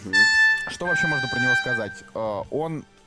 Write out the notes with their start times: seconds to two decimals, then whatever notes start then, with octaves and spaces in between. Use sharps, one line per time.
0.13 A5
0.86 G5